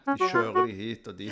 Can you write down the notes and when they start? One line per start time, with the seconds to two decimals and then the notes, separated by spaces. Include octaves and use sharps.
0.07 C#4
0.21 F#4
0.35 F4
0.55 F#4